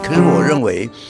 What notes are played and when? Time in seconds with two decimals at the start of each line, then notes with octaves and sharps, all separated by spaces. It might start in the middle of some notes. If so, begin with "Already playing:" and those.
Already playing: G3
0.15 C#3 F3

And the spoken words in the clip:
可是我认为